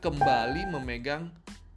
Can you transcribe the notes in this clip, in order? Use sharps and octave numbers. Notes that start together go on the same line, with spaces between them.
G5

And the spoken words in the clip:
kembali memegang